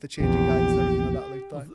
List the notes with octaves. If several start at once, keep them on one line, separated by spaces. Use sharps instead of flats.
A#1 E2 G4